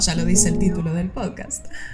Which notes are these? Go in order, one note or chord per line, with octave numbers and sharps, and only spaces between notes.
A#2
G#3
F3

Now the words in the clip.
Ya lo dice el título del podcast.